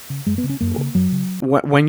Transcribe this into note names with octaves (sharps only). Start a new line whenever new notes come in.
C#3
F#2 G#3
B3
C#3
C#4
F#2 A#3
C#3
F#2 F#3
C#3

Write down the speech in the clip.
when